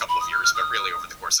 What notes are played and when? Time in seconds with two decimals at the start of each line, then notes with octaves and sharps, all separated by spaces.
0.09 B5
0.20 D#6
0.32 F6
0.43 F6
0.55 D#6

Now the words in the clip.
couple of years, but really over the course